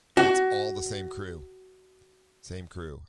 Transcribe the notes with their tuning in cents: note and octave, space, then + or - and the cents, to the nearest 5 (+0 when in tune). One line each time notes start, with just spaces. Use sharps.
F#4 +20